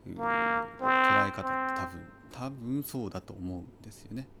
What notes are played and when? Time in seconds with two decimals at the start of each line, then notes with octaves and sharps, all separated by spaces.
0.19 A#3
0.81 C4
1.43 C4